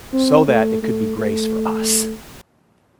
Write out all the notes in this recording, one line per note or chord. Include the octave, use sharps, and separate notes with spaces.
C4
A3
A3
A3